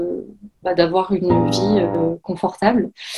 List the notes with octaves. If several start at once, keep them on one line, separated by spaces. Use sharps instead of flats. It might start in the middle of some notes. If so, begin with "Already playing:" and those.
A#1 G2 B3 D4 G#4 A#5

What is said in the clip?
bah, d'avoir une vie euh, confortable.